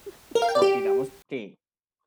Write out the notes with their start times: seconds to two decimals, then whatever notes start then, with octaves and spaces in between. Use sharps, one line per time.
0.35 A#4
0.42 F5
0.49 G5
0.55 D5
0.62 G4